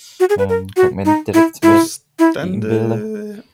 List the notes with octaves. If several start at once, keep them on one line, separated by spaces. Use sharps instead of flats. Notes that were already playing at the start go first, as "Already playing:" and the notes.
F#4
G#4
B4
A#4
F#4
D#4
E4
E4
E4